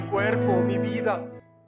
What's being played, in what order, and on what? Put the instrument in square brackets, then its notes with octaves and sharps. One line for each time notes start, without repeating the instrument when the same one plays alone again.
[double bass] A2 B3